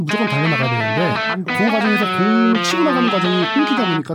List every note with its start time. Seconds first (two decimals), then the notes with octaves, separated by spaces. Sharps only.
0.10 G#3
0.28 G#3
0.45 A3
0.63 A#3
0.80 A3
0.97 G#3
1.15 A3
1.50 B3
1.67 C#4
1.81 A#3
1.84 B3
2.03 F#3
2.55 F3
2.72 F#3
2.89 F3
3.07 F#3
3.24 G#3
3.42 A3
3.59 G#3
3.77 F#3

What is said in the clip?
무조건 달려 나가야 되는데. 그 과정에서 공을 치고 나가는 과정이 끊기다 보니까